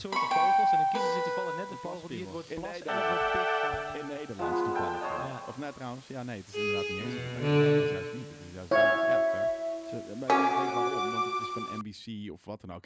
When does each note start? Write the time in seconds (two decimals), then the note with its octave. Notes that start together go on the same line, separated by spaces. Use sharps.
0.12 B5 C#6
0.31 G5
0.95 B4
2.88 A4 D5 E5 F#5 G5
4.39 F3 G#3 B3
4.75 A4 G5
5.01 C5 C#5 D#5
6.55 G#4
7.00 B2
7.42 D3
8.71 E4 C#5 E5
10.30 C#4 F#4 D6